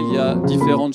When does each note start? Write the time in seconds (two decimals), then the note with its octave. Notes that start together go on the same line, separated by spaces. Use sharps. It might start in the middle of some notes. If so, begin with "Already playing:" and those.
Already playing: A#2 C6
0.09 F#3
0.27 F2
0.44 C#3
0.61 A#2 B5